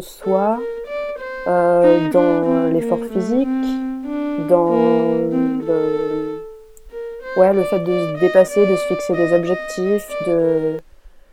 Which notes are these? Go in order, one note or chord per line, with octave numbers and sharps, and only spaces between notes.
A4
A#4
D5
C5
D#4
D4
C4
A#3
A3
C4
D4
A#3
C4
A4
A#4
C5
D5
D5
D#5
D5
D#5
D#5
D5
A#4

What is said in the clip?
soi dans l'effort physique, dans le, ouais, le fait de se dépasser, de se fixer des objectifs, de,